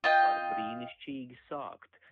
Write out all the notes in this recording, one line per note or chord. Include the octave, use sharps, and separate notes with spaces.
F4 D#5 G5